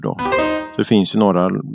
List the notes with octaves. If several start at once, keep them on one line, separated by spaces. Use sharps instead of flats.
B3
G4
C5
D#4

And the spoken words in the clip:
Då. Så det finns ju några